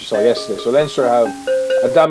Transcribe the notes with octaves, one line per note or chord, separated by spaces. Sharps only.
C#4 D#5
G#4
G#4
G#4
C#4
C#4
C5
C5